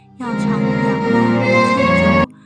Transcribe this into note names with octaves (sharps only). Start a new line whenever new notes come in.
D#2 C#3 F3 G#3 C4 A#4
A#4
A#2 G3 C4 A#4
C5
F2 D#3 G3 A#3 C#4 C#5